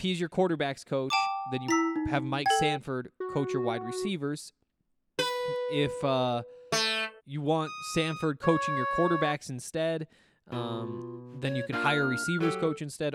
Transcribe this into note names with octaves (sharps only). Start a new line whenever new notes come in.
G5 A5 D6
E4 A#5 E6 B6
D#4
A4 G5 G#6
F#4
B4
A3
D#6
C#5
B2 F4
C#5
A#3 D4 F4 F6
F#3 G4 A4